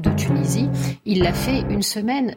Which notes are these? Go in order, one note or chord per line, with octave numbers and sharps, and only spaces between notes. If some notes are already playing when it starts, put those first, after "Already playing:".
F#2 D3 G#3
D2 C3 F3 C#4
G1 C2 G2 D3